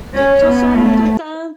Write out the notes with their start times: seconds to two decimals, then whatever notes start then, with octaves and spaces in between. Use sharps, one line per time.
0.14 C#4
0.46 B3
0.76 A3